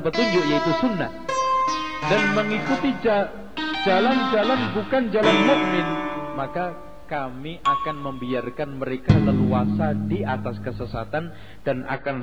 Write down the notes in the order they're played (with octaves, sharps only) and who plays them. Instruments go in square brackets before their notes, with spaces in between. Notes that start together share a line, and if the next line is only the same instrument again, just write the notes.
[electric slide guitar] E4
[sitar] C5
D#4
D3
D4
D#2
F3
[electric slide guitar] D#4
G5
A#3
C4
D#4
A2
[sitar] D3 [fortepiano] F#3 E4 [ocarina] D#4
[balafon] C#6
[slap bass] G#2 D3 E3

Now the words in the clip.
petunjuk yaitu sunnah dan mengikuti jalan-jalan bukan jalan mukmin maka kami akan membiarkan mereka leluasa di atas kesesatan dan akan